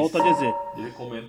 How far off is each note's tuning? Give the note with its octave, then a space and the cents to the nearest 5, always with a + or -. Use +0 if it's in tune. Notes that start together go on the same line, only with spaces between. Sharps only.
C#5 +45 A#5 +0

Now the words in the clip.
Volto a dizer. Eu recomendo